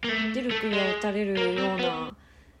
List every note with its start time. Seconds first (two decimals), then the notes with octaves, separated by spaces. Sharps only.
0.04 A#3
0.09 A3
0.51 A3
0.73 G#3
1.37 A#3
1.58 C4
1.79 B3